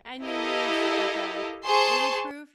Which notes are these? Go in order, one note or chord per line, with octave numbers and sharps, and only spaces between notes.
E4 G4 A4 A#4 D#5 F5
G#4 C5 A5 C6 C#6